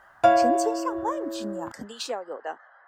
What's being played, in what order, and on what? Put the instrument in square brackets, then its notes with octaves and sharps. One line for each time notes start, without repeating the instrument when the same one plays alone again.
[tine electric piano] E4 C#5 [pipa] F5